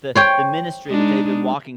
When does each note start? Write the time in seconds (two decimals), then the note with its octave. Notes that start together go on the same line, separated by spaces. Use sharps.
0.15 C5 C#5 G5
0.88 G#3 D4 D#4